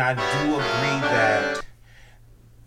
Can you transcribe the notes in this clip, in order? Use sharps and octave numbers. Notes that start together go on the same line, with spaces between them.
G3 B3 D4 E4 F#4 C#5
F#3 A3 A#3 C#4 F4 G#4
D3 G3 C#4 D4